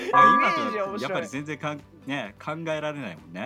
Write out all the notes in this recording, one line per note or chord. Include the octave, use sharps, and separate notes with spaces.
C5 F#5 B5 C#6 D6 G#6